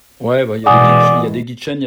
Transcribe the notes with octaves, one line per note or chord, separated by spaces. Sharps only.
B2 E3 G#3 D5 F#5 G#5 D#6